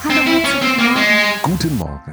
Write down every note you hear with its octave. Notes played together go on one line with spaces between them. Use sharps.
C4
E4
C#4
C4
A#3
G#3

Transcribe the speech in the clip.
Hallo Matze, guten Morgen. Guten Morgen.